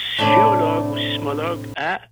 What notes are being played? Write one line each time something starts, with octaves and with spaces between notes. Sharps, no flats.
A2 C3 A3 D4 E4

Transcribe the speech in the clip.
géologues ou sismologues à